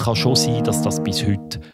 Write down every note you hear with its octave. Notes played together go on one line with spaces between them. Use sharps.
D#3 A#3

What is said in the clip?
kann schon sein, dass das bis heute